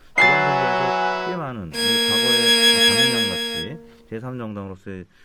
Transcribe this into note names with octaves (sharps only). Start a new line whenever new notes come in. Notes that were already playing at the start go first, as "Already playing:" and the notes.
F#3 B4 E5 F#5 G#5 A6 C7
A#3 G#6